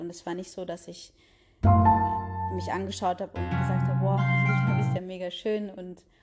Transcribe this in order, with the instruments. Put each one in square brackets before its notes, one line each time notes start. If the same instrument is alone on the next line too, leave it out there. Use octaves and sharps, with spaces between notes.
[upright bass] F#2 [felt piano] A2 F5 C6
[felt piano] A5
[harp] F2
C3 F3 F#3 C#4 F#4
F5 C6 G6 C7
G5 F6
A2 G5